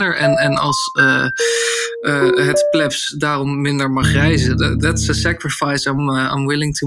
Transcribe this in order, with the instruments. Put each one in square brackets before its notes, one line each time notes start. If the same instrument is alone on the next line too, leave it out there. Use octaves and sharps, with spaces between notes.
[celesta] E5
C6
G6
A#4
F#4
D5
[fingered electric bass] D#2 A2 D#3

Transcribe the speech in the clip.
En, en als uh, uh, het plebs daarom minder mag reizen, that's a sacrifice I'm, uh, I'm willing to